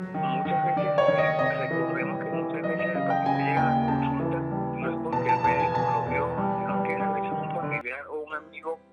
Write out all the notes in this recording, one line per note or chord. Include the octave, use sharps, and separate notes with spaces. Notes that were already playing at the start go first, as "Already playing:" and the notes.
Already playing: F#3
D#3
D#3
D#3 D5
C#5
D#3
D#5
C3 D#5
E3
G3
E3
F#3 D#5
D#5
C#3 F5
G5
C#3 G#5
D#2 G5
C#3 A5
E3
G3
E3
B2 A5
A5
E2 A5
G#5
B2 A5
E2
G3
G3
G3
D#3
D3